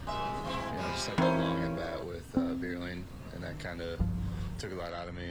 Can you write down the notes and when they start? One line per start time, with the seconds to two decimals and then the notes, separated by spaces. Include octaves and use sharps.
0.07 F#2 G#3 E5
0.45 E3 C4 E4
0.77 C3 F3 G3
1.18 G2 D#3 E3 C4 C#4 E4 C5
2.37 C4
3.99 F#1 B1 G2 F3